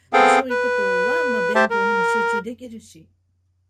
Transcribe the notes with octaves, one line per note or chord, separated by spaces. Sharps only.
B3 C4 G#4 A4 F5 G5
B4
G4 C5 E5 A5
A#4